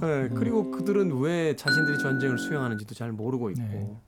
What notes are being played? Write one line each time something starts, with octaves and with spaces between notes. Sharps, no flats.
C3
F#1 F#6